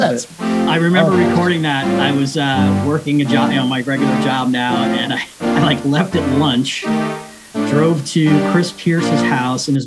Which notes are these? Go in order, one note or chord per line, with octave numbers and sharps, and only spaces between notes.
F3 A3 C4 G4
G2 F3 A#3 D4 G4
A2 G3 C4 F4
G2 D3 G3
A#2 G3 D4
D3 A3 D#4 G4
A2 F3 C4 F4
F2 D#3 A#3 D4 F4
F2 D3 A3
D#3 A3 D#4 G4
A2 A3 D4
D#3 G3 D4 G4
A#2 F3 A#3 D4 F4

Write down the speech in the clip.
that's, it. I remember Oh, that's- recording that. I was uh, working a job, you know, my regular job now, and I, I like left at lunch, drove to Chris Pierce's house in his